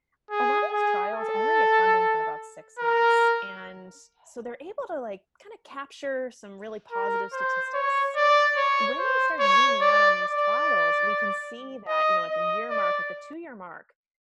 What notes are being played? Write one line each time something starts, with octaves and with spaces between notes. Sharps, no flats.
G#4
G#4
A4
A#4
A#4
C5
C#5
D5
C#5
C5
C#5
D5
D5
D#5
D#5
D5